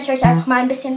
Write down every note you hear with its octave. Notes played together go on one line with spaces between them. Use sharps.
E3